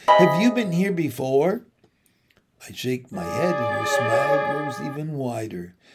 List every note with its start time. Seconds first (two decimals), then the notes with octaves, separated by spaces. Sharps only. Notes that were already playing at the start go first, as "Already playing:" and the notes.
0.08 C3 G#4 D#5 B5
3.17 G#4 D5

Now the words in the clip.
Have you been here before? I shake my head and her smile grows even wider.